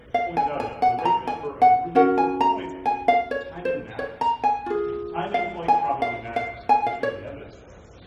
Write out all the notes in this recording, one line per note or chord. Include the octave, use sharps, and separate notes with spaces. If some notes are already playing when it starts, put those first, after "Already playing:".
F5
G#5
G#5
F#5
G#5
A#5
G#5
F#5
C#4 F#4 A#4 F#5
G#5
A#5
G#5
F5
C#5
C5
C#5
A#5
G#5
F4 G#4
F5
G#5
F5
F5
G#5
F5
C#5